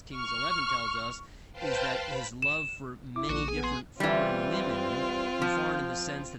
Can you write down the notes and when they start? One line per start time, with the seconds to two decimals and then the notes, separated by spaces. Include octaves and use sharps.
0.16 C#6 F6
1.52 B4 C5 F5 G5 A5
1.95 B5
2.42 E7
3.16 E4 D6
3.29 A#1 D3 F#4
3.48 B3 G#4 G#5
3.64 G#4 C6
4.00 E3 G3 C4 F4
5.42 F3